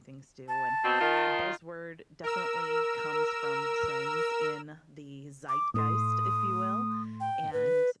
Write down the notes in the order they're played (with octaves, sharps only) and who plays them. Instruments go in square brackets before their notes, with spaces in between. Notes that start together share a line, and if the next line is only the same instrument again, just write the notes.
[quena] A5
[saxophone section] B2 C4
D#3 F4
[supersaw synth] A#4 E6
[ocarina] D6
[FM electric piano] A2 A3 C6 [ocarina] D#6
[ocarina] G5
B4